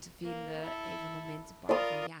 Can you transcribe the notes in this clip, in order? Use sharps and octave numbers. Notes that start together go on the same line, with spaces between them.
A#3
E4 A4
F4 A#4 D5 D6 D#6